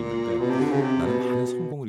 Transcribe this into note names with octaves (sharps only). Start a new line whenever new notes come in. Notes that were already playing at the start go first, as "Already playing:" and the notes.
Already playing: A#2
B2
C3
D3
C#3
C3
B2
C3
B2
B2